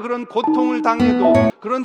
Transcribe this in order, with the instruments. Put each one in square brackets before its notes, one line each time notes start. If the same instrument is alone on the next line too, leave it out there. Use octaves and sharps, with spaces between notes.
[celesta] D#4 A5
[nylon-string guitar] B3
[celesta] E4 E5 A5
[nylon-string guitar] A2 C#5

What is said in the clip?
그런 고통을 당해도 그런